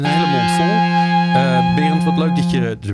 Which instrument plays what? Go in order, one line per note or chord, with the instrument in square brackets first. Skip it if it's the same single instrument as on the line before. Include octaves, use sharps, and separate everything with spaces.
[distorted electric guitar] F3 [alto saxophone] G#5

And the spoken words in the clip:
Een hele mond vol. Berend, wat leuk dat je